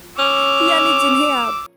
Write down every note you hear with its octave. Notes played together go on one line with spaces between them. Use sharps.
C#4 D6 E6 F7